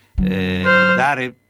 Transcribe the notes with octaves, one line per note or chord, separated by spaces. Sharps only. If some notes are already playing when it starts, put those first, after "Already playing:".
D3 F#3
C5 F6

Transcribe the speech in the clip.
eh, dare